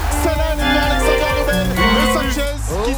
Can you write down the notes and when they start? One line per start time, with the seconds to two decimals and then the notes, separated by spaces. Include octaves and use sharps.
0.10 D4
0.60 C3 D4 F5 G#5 F#6 A6
0.98 G4 A#4 C5 D5
1.48 B1 F#3 G#6
1.76 A3 A#4 C5 F#5 C#6 B6
2.07 B4